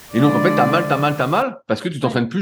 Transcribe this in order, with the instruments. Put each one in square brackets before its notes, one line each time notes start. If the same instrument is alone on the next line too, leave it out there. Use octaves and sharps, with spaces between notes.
[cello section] D3 F3 G#3 D5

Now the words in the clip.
Et donc, en fait, t'as mal, t'as mal, t'as mal parce que tu t'entraînes plus